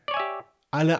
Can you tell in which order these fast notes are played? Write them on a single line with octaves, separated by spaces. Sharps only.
D5 C#5 G#5 E5 G4